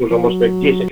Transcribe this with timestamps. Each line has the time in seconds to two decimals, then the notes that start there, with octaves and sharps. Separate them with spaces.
0.10 F3
0.28 F#3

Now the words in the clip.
уже, можно сказать, 10